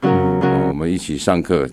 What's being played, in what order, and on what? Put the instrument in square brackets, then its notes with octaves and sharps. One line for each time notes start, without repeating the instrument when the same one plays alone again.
[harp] C#3 F#3 C#4 F#4 A#4
C#3 F#3 C#4 F#4 A#4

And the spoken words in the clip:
嗯，哦，我们一起上课。